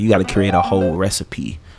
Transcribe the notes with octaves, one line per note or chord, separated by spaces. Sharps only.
B3
D#5
G5
A#3
C5